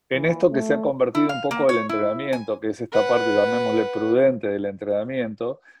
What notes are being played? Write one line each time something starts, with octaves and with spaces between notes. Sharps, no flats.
A#2 E3
A3
E4
F5
A#3
C#5
E4
G#5
B4 F#5